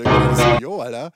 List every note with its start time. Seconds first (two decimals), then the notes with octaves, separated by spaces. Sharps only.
0.05 C#2 G#2 B2 A#3 D#4 F#4
0.38 A#2